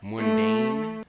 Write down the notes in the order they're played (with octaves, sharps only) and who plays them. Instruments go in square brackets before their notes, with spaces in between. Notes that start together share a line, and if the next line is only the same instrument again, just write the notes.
[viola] A3